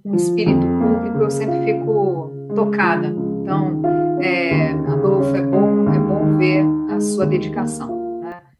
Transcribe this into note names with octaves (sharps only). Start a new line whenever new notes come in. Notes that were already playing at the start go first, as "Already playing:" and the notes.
F3
F2
A#3
C#3
F4
C#3
C#3
G#3
F3
C#2
D#3
F4
C#4
D#2
C#3
C#4
G#3
D#2
D#3
D#4
G#3
D#2
A#3
F4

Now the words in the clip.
com espírito público, eu sempre fico tocada. Então, é, Adolfo, é bom, é bom ver a sua dedicação. Né?